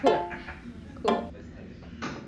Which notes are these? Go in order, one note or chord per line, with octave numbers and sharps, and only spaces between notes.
F4 A4
A#3 D4